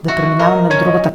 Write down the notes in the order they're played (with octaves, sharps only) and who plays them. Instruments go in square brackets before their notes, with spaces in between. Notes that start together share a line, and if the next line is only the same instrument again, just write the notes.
[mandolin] F#4 [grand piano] E5
[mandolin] A#4 [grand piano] D#5
[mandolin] C#4 [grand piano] C#5
[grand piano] D#5